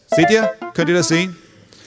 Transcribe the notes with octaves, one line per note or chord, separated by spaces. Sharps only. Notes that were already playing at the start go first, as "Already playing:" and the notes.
E5
D5 F5
C5 E5
F4
D4
E4
E4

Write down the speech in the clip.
Seht ihr? Könnt ihr das sehen?